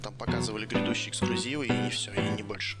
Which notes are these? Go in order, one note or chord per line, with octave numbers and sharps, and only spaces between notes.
E2 B2 F#3
A2 G3 B3 D4
G2 F#3 B3
B2 G3 B3
A2 E3 G3 B3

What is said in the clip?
там показывали грядущие эксклюзивы, и не все, и не больше.